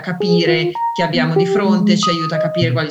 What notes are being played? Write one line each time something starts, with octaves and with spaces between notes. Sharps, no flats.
G#4
F4
A#5
B3
G4
G#3
G#3
D#6
D#5
B2